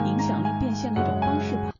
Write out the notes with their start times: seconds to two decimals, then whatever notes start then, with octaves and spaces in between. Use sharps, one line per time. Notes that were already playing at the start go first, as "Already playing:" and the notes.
Already playing: G#2 D#3 A#3 G#5
0.19 A#5
0.45 G#5
0.96 F#2 C#3 G#3 F#5
1.22 G#5